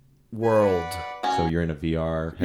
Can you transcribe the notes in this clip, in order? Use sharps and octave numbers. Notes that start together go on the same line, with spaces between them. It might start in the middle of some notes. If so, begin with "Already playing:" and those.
B4 G#5
B4 D5 F#5
C#4 F#4 A#5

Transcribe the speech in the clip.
world. So you're in a VR headset.